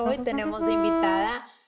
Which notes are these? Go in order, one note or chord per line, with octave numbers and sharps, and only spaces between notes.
A3
B3
C#4
D#4
E4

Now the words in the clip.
hoy tenemos de invitada